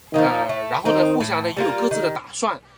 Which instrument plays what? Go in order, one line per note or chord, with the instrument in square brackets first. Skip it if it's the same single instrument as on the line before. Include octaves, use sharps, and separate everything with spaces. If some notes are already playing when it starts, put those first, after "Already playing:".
[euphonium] D#3 [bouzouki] F3 A#3 D#4
[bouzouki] A3
[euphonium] D#3 [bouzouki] C4 D#4
[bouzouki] A2
G3 A#3 F4
D#3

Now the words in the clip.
呃，然后呢，互相呢又有各自的打算。